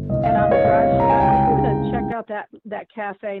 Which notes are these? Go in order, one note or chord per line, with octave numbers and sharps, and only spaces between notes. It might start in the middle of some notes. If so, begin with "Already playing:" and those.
Already playing: G1
C2 D#5
F5
C2 D#5
C#5
C3 F5
C2
A#5
G#5
C#2 G5
C#3
C#2